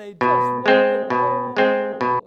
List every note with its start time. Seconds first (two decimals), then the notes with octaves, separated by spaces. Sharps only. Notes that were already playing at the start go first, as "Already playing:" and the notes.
0.21 B2
0.66 G#3 C4
1.10 B2
1.57 G#3 C4
2.01 B2